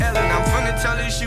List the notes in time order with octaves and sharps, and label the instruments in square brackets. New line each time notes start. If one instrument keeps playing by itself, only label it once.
[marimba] A#2 [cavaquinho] A4 A#5 [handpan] E5 [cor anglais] G5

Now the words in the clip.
L. And I'm finna tell her she